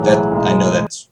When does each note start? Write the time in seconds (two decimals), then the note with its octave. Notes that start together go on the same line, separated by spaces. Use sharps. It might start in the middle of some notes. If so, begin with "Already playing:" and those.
Already playing: B1 A2 E3 F#3 G#3
0.31 B1 G#3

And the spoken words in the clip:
That I know that